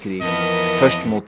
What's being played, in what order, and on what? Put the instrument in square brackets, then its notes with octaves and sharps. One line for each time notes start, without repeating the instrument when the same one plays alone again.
[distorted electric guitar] F2 [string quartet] E3 B3 A4 [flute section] A#4 [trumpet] D#5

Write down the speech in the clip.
krig. Først mot